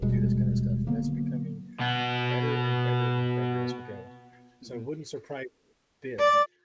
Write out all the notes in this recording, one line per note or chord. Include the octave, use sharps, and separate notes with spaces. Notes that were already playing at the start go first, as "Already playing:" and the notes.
D#1 B2 G3 G#3
D3 F#3 A#3 B3
B2 B3
D5